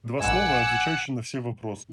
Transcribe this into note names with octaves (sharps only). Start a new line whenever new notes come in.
A#1 G#2 F#5 G#5 D6 E6